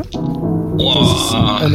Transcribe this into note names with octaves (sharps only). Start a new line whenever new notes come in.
D#2 C#3 E3 B3 E4
A1 G#2 E3 A3
F#2 D#3 F#3
F#2 D#3 F#3 C#4 E4
B1 A2 G#3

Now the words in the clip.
Das ist ein